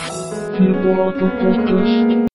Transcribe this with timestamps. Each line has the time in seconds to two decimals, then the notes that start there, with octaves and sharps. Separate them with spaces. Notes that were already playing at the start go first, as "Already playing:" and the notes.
Already playing: E3
0.12 F#3
0.31 G#3
0.53 B3
0.74 C#4
1.15 C#4
1.25 B3
1.37 A#3
1.58 G#3
1.78 A#3
1.99 B3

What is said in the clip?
Filmbarátok Podcast.